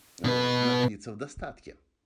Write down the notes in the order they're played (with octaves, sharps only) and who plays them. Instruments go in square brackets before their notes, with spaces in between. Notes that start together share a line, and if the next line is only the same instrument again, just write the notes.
[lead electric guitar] B2 B4